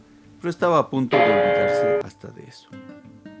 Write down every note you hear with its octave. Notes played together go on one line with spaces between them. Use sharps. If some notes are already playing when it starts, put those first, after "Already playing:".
G#4 D5 F5